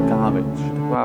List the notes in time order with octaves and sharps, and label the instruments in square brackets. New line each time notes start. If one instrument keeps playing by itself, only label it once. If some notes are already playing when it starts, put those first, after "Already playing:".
Already playing: [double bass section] C#2 C3 E3 A3 C#4
[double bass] C#3
D3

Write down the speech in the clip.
kávy, což je taková